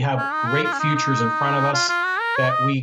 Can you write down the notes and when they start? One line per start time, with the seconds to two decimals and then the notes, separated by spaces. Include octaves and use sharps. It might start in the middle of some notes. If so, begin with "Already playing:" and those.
0.17 C#4
0.32 D#4
0.48 F4
0.64 F4
0.73 C#4
0.79 D#4
0.95 D#4
1.73 F4
1.89 F4
2.04 F#4
2.20 A#4
2.36 C#5
2.51 D#5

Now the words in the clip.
have great futures in front of us that we